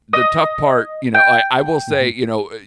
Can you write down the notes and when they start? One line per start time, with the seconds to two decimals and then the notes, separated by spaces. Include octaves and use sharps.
0.13 D#5
1.14 G5